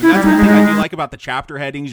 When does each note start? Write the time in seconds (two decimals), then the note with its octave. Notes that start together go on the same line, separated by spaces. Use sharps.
0.02 E4
0.14 G3
0.25 D#4
0.36 G#3
0.48 G#3